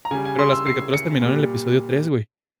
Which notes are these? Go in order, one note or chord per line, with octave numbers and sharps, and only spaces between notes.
A#5
C#3 G3 G#5
G#5
C6
E6
C7
C#7
A#2 G3